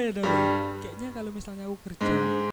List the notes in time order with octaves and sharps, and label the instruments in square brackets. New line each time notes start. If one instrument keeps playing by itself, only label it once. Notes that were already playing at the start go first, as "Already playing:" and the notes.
[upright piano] G2 G3
G#2 G#3